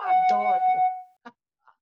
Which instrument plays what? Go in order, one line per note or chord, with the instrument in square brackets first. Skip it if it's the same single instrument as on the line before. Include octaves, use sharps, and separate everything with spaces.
[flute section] F#5